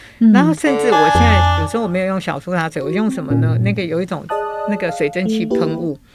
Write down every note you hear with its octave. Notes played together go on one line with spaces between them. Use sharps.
D3
D4 G#5
F2
F#4
C4
A#2 C#4
G2
G#4 D5 D#5 A5 D#6 F#6
F5
A3
A#3 E4 G4 B4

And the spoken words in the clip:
嗯、然后甚至我现在有时候我没有用小苏打水，我用什么呢？那个有一种那个水蒸气喷雾。